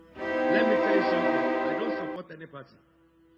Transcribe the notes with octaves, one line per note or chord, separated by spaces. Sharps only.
B3 D#4 E4 G4 C5